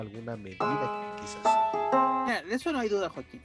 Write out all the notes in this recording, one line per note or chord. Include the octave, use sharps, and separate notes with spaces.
G#3 E6
E5 A5 E6
G#4
C4